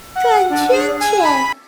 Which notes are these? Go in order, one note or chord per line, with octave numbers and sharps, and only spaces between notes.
F#5
D4
G#4
G#5
B5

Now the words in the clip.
转圈圈，